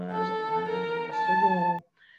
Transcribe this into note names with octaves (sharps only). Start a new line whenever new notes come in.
A4
A#4
A5